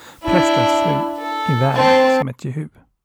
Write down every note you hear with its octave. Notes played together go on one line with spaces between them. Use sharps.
D4 E4
A4
C4 A5